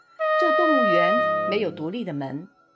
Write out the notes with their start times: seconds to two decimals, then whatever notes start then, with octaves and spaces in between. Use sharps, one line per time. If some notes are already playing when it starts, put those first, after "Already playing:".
0.21 D#5
1.17 G#2 F3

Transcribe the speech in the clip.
这动物园没有独立的门，